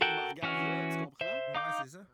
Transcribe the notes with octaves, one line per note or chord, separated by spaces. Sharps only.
F#4 A4 A#4 F#5 G5
E3 C#4 F#4 F6
C5 E5
D#4 F5 D6 G6